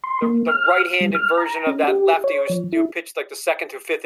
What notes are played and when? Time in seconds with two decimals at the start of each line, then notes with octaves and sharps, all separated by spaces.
0.04 C6
0.22 A#3
0.48 F6
1.01 G3
1.15 F6
1.38 A#5
1.67 C#4
1.88 G4
2.24 C#5
2.50 F3
2.72 E4